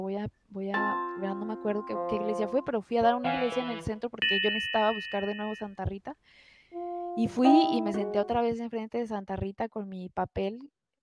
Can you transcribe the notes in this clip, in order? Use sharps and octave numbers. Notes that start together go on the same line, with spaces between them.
C4 F4 A5
F3
C#5
E3 F5 F#5 G#5
B4
A6 A#6 D#7 E7 F#7
F4
D#4 E4 D#5 G5
G#3 F#4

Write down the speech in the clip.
Voy a, voy a, no me acuerdo qué, iglesia fue, pero fui a dar una iglesia en el centro porque yo necesitaba buscar de nuevo Santa Rita. Y fui y me senté otra vez enfrente de Santa Rita con mi papel,